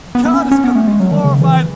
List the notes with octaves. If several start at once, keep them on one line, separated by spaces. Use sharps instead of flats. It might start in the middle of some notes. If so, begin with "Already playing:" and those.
B3
B3
C#4
C#4
B3
A3
G#3
F#3
D#3
C#3
E3